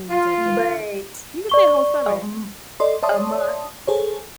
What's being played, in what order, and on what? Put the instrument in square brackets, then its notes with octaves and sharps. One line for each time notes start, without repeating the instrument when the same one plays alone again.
[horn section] F4
[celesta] D5 C#6 G7
[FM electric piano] A4 D5 D#5 C6
C#5 D5 E5 A5 C6 D#6
G#4 A4 C5 C#5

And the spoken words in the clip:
it ends up being but like you can stay the whole summer, um, a month.